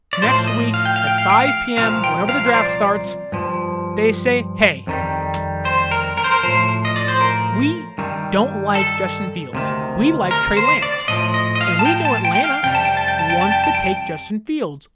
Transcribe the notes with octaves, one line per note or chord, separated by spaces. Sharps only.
D5
A2 F3 C5
D#5
F5
G5
F5
G5
F5
G5
F5
C2 A#2 F3 F5
G5
F5
C5
D5
G2 F3
F2 D#3 G3
C5
A#4
A#4
C5
A#4
A2 F3 C5
D#5
D5
C5
A#4
G2 D#3 G3
A4
D2 C3 D#3
A#4
C5
D5
A2 F3 D#5
D#5
D#5
F5
A5
G5
A5
G5
G5
F5
F2 C3 G3 G5
A5
G5
A5
G5
A5
G5
A5
G5
A5
G5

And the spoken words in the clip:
next week at 5 p.m., whenever the draft starts, they say, hey, we don't like Justin Fields. We like Trey Lance. And we know Atlanta wants to take Justin Fields.